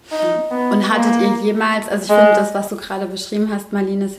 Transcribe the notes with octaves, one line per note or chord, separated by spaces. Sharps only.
D#4
B3
A#3
G#3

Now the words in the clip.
Ja. Und hattet ihr jemals, also ich finde das, was du gerade beschrieben hast, Marlene, ist